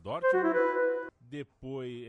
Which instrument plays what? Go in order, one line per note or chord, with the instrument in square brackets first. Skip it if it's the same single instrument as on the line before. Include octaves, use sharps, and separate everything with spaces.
[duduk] C5
F#4
E4
B4